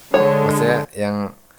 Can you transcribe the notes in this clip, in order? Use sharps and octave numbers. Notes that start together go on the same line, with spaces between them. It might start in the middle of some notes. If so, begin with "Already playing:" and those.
D3 G#3 C#5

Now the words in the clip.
Maksudnya yang